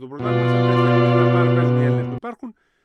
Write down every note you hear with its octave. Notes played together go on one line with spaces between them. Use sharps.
B2 F4 D5